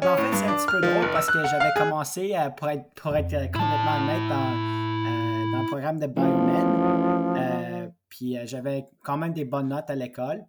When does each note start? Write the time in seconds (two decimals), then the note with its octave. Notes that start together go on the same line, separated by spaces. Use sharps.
0.02 C#4
0.17 A2
0.32 G2
0.48 D4
0.68 F6
0.83 F3
1.02 F1
1.15 E6
1.28 F#6
1.44 F#5
1.60 F5
1.76 G#4
3.18 F2
3.55 A2 E4 A5
6.16 A1 F3